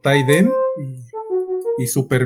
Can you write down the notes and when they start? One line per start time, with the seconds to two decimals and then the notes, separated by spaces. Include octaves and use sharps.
0.10 A5
0.27 C5
0.44 C5
1.13 A4
1.30 F#4
1.47 F#4
1.65 A#4